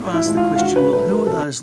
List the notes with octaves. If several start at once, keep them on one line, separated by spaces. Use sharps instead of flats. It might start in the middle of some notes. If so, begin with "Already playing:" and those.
Already playing: A2
E4
F3 G#3
F4
F4
D3 F#4
B4
F#3 A3 B4
A#4
C3 A4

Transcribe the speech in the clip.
to ask the question well, who are those